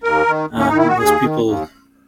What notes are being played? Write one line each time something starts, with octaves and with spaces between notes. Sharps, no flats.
D#2 A#4
D#3
D#2
C#4
D#4
D#3 E4
F#4
D#2 G#4
D#3
D#2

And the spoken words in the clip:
Uh, most people